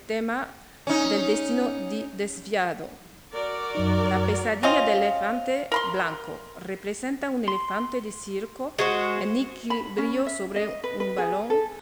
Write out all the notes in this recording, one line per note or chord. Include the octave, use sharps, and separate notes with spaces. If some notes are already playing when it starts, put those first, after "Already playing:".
C#4 D#4
F#4 A#4 D5
F#2 F#3 D#4
C4 C#4 F4 D#5
A#4 B5 C6
C6
G#3 F#4 C5
B5
C#4
E5
D#5
B4
B4
G#4
A4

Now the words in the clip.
tema del destino desviado. La pesadilla del elefante blanco representa un elefante de circo en equilibrio sobre un balón